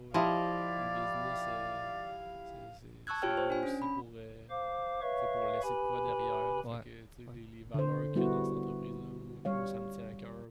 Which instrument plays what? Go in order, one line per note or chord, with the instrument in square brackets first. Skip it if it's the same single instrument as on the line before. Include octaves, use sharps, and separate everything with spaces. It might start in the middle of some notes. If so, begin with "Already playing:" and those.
[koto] F3 D#5 [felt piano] E4 G4 [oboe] D5 [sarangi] F5
[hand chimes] A5 C#6 E6 F#6 G#6
F4 G4 C#5 G5 F6
C5
D4 G#5
C#4
B5
[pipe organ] C5 F5 D6
B4 C#5 E5 F5 C#6
G4 B4 G#5 B5
[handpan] D3 C5
G3 B3 E4 F#4
G3 C#5 F5